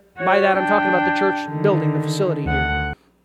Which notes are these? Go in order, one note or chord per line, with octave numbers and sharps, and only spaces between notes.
F#4 C#5
D4 G5
D3 D#3
D2 F#5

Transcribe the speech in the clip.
By that, I'm talking about the church building, the facility here.